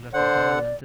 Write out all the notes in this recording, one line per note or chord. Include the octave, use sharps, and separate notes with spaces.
D3 C5 D5 F#5